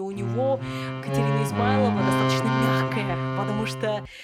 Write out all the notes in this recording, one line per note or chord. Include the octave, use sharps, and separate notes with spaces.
A#2
C3
C#3
G#2
C3
C3
C3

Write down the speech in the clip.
у него Катерина Измайлова достаточно мягкая, потому что